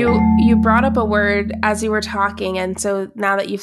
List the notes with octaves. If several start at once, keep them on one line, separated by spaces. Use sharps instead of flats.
E2 F#3 A3